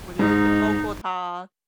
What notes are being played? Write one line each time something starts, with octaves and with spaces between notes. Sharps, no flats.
G#2 D#4